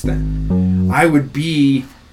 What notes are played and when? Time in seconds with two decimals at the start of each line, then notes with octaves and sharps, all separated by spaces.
0.04 G#1
0.50 F#2